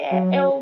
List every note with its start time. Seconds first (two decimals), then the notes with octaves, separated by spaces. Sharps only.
0.12 F#3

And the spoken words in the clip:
eu